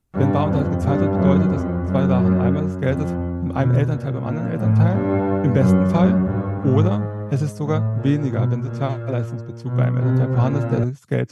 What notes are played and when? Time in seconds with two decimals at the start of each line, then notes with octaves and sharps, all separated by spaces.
0.14 G2
0.49 F2
0.83 G2
1.17 F#2
1.51 F2
1.85 F#2
2.87 F2
3.54 B2
3.89 A#2
4.22 A#2
4.57 A2
4.91 G2
5.58 F#2
5.92 F#2
6.26 G2
6.61 G#2
7.63 A2
7.95 A#2
8.31 B2
8.64 A#2
9.66 B2
10.00 C3
10.33 A#2